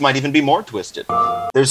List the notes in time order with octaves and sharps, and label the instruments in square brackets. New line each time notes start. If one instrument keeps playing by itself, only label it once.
[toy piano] A#4 D6 [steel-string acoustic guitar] F5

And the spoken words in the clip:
might even be more twisted. There's